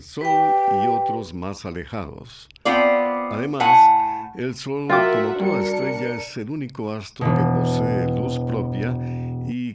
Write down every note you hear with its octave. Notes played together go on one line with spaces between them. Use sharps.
G4 B4 G5
B3 C4 F4 D5
A2 F#5 G#5
F#3 F4 F#4 A#4 E5 F#5 G5 D6
G2 D4 A#4 C#7
E1 B2